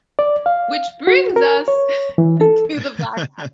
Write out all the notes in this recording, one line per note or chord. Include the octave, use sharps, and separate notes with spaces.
D5
F5
F#4
A#4
C#5
E3
A4